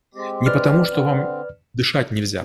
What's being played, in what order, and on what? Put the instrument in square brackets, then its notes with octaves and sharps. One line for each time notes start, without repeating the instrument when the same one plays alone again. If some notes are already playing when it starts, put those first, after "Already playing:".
[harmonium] G#3 C4 G4
[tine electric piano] B4 D5 F6
[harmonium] D3 C4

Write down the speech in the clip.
Не потому, что вам дышать нельзя.